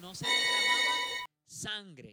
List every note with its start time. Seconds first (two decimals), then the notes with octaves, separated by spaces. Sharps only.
0.25 B5 A#6 C#7